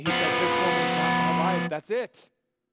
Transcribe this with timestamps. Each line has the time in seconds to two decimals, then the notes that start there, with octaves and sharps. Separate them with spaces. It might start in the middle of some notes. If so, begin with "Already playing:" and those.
0.07 F3 B3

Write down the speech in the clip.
He says, This woman's not my wife. That's it.